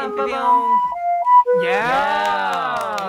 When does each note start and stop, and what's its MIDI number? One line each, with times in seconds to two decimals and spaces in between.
0.02 0.29 68
0.38 0.91 83
0.94 1.21 77
1.24 1.40 83
1.45 1.81 71